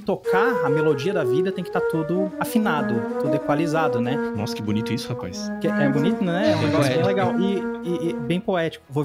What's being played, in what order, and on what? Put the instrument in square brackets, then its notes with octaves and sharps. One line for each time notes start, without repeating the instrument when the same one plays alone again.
[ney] A#4
B4
A#4
A#4
G#4
F#4
G#4
A#4
D5
D#4
D4
B3
A#3
G#3
A#3
B3
D#4
D4
D4
B3
A#3
A#3
A#3
B3
G#3
G#3
A#3
A#3
D4
D#4
D4
B3
A#3
A#3
B3
A#3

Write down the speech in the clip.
tocar a melodia da vida, tem que estar tá tudo afinado, tudo equalizado, né? Nossa, que bonito isso, rapaz. Que é bonito, né? É um negócio bem legal. E, e, e bem poético. Vou